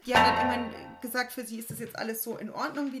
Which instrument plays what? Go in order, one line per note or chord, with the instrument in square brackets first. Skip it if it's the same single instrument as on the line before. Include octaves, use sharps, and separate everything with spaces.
[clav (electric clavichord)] F2 A3 A#5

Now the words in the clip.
Die haben dann irgendwann gesagt, für sie ist das jetzt alles so in Ordnung, wie